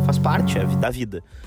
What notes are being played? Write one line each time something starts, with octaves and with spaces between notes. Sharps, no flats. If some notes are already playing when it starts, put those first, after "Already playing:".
Already playing: F#2 C#3 F#3 A3
C#2 C#3 F#3 C#4